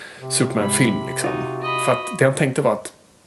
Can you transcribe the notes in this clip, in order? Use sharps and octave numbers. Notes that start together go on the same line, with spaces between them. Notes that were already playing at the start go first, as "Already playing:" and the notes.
C3
G#2 B5
D#4 F4 F#4
D#5 B5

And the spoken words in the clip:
Superman-film. Liksom. För att det han tänkte var att